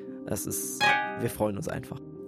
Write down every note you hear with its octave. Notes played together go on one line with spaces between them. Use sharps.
G4 D#5 F#5 G#5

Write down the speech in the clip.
Das ist, wir freuen uns einfach.